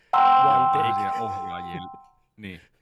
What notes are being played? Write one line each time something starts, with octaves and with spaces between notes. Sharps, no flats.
F#5 G5 A#5 C6 E6